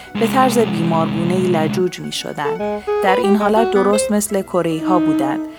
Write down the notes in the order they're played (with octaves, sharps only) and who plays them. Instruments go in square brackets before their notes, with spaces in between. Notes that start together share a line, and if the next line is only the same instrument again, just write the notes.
[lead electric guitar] C2 G#3
[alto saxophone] A4
G#3
G#4
B4
G4
G#3
F#4
B3
C5
[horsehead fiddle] D#4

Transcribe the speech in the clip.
به طرز بیمارگونه لجوج می شدند. در این حالت درست مثل کره ها بودند